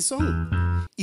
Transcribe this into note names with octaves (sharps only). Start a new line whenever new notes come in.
E2
F2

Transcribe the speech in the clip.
son. Y